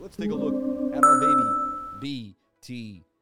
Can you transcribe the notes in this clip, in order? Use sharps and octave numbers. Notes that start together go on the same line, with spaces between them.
G#3
C4 D4
E6